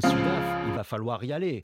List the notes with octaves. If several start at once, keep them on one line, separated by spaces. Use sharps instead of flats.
C#2 C#3 F3 F5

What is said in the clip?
Sudaf, il va falloir y aller.